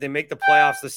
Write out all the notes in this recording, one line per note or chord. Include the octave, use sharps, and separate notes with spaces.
G5